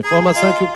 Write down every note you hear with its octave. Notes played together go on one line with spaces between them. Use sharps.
G#4 A#5
G#5
F4 D#5